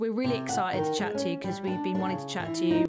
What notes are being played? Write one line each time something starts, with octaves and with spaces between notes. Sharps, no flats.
C3
F#5
D#3
G#3
C#4
G3
D4
D4
C#3
E3
D#4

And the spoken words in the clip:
We're really excited to chat to you because we've been wanting to chat to you